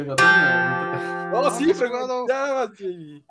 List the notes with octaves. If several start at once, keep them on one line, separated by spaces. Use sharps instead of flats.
F3 G4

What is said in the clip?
Antonio, me toca. No, sí, Jamie.